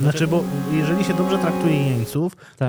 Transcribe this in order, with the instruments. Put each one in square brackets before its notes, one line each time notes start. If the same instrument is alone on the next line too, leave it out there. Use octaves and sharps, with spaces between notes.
[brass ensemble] F#3 C4 C#4 G#4